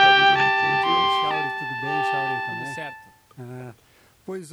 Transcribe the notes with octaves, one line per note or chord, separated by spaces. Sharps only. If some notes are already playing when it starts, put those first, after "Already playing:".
Already playing: G4 G5
G4 A5
C6
A5
G4